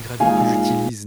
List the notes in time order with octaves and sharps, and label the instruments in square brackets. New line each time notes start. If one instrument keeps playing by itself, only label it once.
[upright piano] A#2 G#3 D#4 F5 G#5